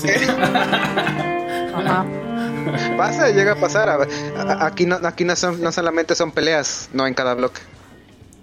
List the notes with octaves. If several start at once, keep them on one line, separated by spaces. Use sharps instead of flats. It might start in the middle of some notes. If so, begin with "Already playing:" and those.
Already playing: D#3
C4
G3 G4
A4
D#3
G4
D#3
F4
C4 F4
C4
G3
D3
A#3
D3
A#3 F4
D3
D3
D3
D3
D3
G3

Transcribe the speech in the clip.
sí. Ajá. Pasa, llega a pasar. a- a- aquí no, aquí no, son, no solamente son peleas, no en cada bloque.